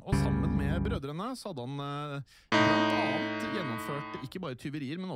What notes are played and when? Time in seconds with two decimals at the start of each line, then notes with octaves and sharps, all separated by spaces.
0.12 G1 C#2 C#3 G3
2.52 A2 D#4